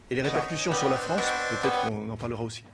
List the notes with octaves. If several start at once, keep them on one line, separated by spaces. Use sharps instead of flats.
B2 C#4 D#4
C#4 D#4
G3 B3 C#4 D#4
C4 D4
B2 C4 D4
G3 B3 C#4